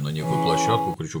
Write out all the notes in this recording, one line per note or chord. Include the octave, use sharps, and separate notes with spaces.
E3 C#4 G#4